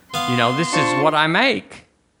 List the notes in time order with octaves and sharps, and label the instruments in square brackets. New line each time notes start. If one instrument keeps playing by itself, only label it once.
[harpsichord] B3 F5 [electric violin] C6
[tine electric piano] D4 F4 C5 [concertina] A5 C#6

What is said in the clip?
You know, this is what I make,